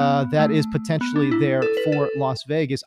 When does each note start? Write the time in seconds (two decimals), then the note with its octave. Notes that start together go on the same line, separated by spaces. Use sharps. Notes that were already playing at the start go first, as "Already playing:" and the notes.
Already playing: B3
0.39 A3
1.01 B3
1.16 D4
1.31 E4
1.62 A4
1.77 B4
1.92 A4